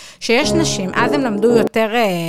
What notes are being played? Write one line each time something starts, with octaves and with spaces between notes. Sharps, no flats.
C#2 C#3 G#3
D3 G#3 C#4 E4 G#4
D3 A3 C#4 F#4 B4